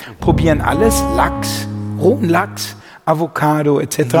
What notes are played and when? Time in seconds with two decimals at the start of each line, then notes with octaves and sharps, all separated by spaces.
0.21 F#1 B1
0.71 C2 C#4
1.38 G#2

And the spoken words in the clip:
probieren alles, Lachs, rohen Lachs, Avocado etc.